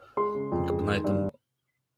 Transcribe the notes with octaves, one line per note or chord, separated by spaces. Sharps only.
G#3 C6
C#3
F2
G#3
D#3
G2